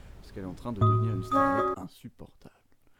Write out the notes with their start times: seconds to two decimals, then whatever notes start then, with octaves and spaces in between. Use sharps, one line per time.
0.81 A2 F#4 D#6
1.31 C#4 D5 D#6
1.57 F#4 D5 D#6